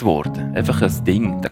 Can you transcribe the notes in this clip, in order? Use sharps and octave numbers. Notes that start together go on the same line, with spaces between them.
C#3 G#3 C#4
F#2 D#3 A3
E2 B2 G#3
F#3 A3 C#4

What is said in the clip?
geworden. Einfach ein Ding. Der